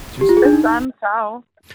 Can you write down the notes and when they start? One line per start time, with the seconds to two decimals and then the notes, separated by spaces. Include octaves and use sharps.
0.21 G4
0.29 F4
0.37 G#4
0.45 D4
0.53 D#4